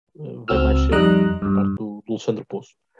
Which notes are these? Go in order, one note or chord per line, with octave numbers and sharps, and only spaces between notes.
C#2 C4 F#4 E6 F6
F2 G3 D#4 D#5 A#5 F#6
G2